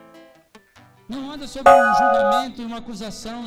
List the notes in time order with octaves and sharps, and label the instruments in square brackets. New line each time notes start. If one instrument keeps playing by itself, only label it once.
[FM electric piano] C#5 F5 F#5 G#5 D#6 F#6